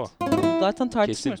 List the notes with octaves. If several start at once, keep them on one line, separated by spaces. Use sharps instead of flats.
F4
C#4
E4
F#4
E4